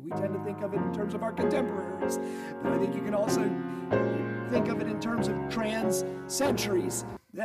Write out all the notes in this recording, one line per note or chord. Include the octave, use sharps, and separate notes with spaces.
G#2 D#3 F#3
F2 C#3 F3 A#3
F#2 F3 G#3 C#4 G#4
F#3 A#3 C#4 G#4 C5
C3 F3 A#3 C#4 F4
C#3 F3 C4 F#4
A#2 G#3 C#4 F#4 C5
F#2 D#3 G#3 D#4
C#2 C#3 F#3
C#3 F#3 C#4 F#4
C2 A#2 G#3